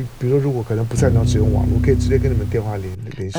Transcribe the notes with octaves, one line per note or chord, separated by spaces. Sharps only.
B1 F#2 B2 F#3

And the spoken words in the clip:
比如说如果可能不擅长使用网络，可以直接跟你们电话联联系。